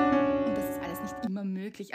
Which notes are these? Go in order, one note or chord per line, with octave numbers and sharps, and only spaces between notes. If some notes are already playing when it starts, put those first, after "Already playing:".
Already playing: C#4 D4 F#4
C#4